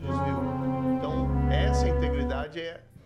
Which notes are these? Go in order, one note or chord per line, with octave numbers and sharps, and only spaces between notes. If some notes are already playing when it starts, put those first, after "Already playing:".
Already playing: F2 C#3
C#4
C4
C#2 C#3
B3